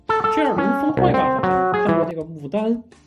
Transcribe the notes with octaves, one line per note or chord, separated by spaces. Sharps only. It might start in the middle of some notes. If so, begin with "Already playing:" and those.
A4
A4
C#4
C2
C4
F#3
G#4
E3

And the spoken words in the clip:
G 二零峰会吧，好像看过那个牡丹，